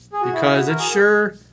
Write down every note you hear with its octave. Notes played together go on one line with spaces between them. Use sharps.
G#4
F#4
E4
E4
F#4
A#4
G#4